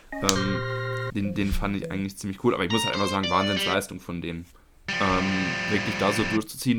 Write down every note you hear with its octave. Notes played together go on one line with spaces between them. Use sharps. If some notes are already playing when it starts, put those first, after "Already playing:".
C#4 D#5
A#2 G4 C5 C6 F6 A#6
F3
E3
A#5
C5
D5
G3
F3 G3